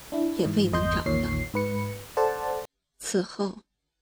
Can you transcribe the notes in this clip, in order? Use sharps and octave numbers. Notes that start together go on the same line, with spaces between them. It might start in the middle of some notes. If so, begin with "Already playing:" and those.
D4 E4
G#2 E3
G1 E2 D#5 C6 G6
A#1 E2 A#2 D#3 C#5 C7
G#2 B4 C#7
A4 C5 D5 F#5 A5